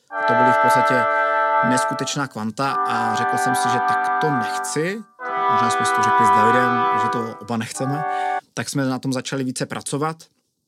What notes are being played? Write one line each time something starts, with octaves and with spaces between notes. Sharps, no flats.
D4 A4 E5 G5
G3 B3 D4 G4
B3 E4 G4 B4
D4 G4 C#5 F#5